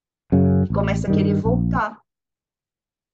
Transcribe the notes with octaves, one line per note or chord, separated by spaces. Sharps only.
F#2 C#3
A1
G2 D#3 G3
A#1